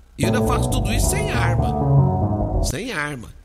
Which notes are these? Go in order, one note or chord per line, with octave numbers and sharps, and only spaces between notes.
A2
B1
G1
G1
D2
A#2
D2
C#3
F#2
G#2
G#1
E1